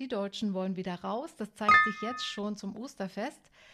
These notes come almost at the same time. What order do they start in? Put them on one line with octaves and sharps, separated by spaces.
D#6 C7 A6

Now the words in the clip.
Die Deutschen wollen wieder raus. Das zeigt sich jetzt schon zum Osterfest.